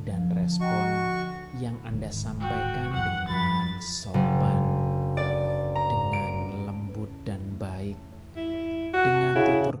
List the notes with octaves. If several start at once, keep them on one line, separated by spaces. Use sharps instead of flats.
F3
F#4 D#5 G5 A#5 C#6
D1 G#2 D#3
F#4 G5
F2 E3 F#3 F#5
F2 F3 F#3 B5 A6
F#1
D5
A#5
D7
E4
F#4
C#3 E4